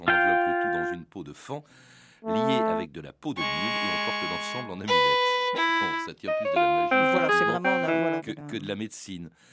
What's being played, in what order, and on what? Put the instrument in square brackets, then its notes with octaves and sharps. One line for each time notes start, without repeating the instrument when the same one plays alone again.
[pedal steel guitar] F4 F5 G5
[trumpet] A3
[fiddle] G#3 C#6
B4
E4
[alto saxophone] D#5
C#5
F4
C4
G#4
C4
E3